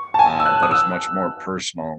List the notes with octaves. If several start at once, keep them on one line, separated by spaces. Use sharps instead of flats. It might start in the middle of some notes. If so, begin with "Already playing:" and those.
Already playing: C#6
A5
G#5
E6
F#6
D#6
E6